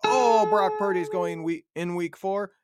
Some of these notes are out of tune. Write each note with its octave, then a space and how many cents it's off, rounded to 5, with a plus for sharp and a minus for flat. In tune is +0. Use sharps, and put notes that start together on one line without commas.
A4 -45